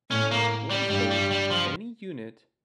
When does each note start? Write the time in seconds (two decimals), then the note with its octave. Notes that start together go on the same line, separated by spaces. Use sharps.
0.11 A2 C#4
0.31 A#3
0.70 G3
0.90 G2 G3
1.11 G3
1.31 G3
1.50 F3